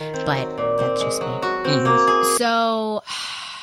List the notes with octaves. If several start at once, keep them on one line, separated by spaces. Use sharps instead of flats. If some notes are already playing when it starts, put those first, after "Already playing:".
Already playing: D#3 F4
C4
F#3
A#2
C4
G#3
F#3
F#4
C4
A#3
G#4